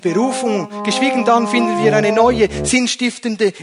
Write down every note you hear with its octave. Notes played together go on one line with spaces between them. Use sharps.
G#3
C4
G#3
G#3
C4
G#3
G#3
F4
D3
A3
D2
D2